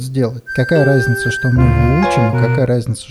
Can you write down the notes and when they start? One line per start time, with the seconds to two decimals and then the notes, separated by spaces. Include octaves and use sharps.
0.48 G6
0.76 G4
1.56 D2 C#3 F4
2.03 B4 C#5 G#5
2.33 B2 A#4 F#6